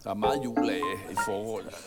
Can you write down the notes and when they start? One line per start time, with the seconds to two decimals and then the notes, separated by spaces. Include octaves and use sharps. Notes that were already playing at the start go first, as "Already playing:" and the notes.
0.23 G#4 A4 C5 G5 A5
0.57 C4 D4 A4 F5
0.83 C6
1.17 A#5 F6 A#6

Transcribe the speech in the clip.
Der er meget jul af i forhold